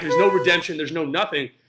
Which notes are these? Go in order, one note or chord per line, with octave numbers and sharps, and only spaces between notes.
B4